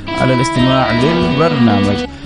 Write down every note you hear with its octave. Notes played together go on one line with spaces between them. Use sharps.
E4
E4
D#4
E4
A#3
B3
B3
A#3
B3
B3